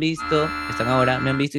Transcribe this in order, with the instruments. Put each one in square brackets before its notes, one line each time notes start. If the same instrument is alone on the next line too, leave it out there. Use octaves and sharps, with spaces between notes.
[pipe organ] D#2 D4 F6 [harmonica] E6